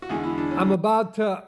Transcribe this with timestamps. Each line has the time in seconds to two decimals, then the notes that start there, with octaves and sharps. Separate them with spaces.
0.02 F#4
0.09 E2 D3 G#3 G#4
0.24 E4
0.38 D4
0.51 C#4